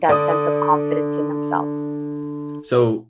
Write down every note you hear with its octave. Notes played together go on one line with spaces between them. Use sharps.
D3 D5 D#6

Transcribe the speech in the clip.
that sense of confidence in themselves so